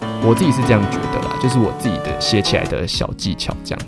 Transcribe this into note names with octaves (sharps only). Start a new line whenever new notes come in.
A2 D5
C3 B4
C3 B4
D3 F#4
F#4
D3
B4
B4
F#4
F#4
D5
F#4
F#4
E3 C5